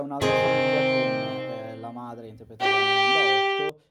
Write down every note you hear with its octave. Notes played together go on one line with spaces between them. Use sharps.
C3 D#3 C4 G#4
G4